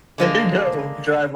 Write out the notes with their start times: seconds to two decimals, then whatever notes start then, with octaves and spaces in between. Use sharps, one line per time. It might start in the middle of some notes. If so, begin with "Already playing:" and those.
0.18 D3 G#3 A#3 D4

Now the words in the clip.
There you go. Drive